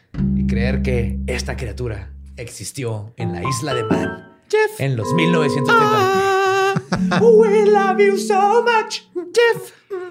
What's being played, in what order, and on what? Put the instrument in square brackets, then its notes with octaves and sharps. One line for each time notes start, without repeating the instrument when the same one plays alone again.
[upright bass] C#2 G3
[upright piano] F2
C6
A4 E6 F#7
F#2 A2 F#3 A3
G6
[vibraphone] B3 G#4 A#4 C5 B5 C6
[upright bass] F#3 [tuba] A3